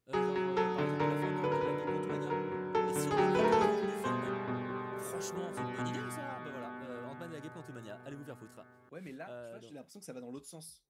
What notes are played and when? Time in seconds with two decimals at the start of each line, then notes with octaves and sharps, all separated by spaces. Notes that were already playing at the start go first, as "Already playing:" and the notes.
0.13 F#3 G#4
0.36 F#3
0.57 F#3 A4
0.78 D3
1.00 D3 A#4
1.22 F#3
1.44 D3 B4
1.52 A#4
1.61 D3 B4
1.87 F#3 A#4
2.09 D3
2.30 F#3 A#4
2.52 F#3
2.75 F#3 A4
2.96 D3
3.11 G#4
3.17 F#3 G4
3.35 A3 B4
3.44 A#4
3.52 A4
3.60 G3 G#4
3.82 G3
4.04 B2 C5
4.26 G3
4.48 B2
4.70 G3
4.92 G3
5.13 G3
5.35 G3
5.57 B2
5.78 B2